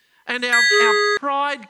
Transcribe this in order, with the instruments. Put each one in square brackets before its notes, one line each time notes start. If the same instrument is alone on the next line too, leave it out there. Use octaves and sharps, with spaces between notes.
[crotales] G#6 B6
[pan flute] G#4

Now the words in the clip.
And our, our pride